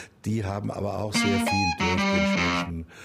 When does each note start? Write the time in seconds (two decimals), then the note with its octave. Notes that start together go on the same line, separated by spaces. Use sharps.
1.16 A#3
1.48 G#5
1.80 F#3
1.98 G3
2.37 F2